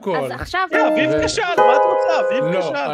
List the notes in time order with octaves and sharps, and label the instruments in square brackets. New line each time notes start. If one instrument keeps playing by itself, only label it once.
[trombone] D#4 [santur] F5 A5
[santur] G#4 B4 D#5 [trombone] C5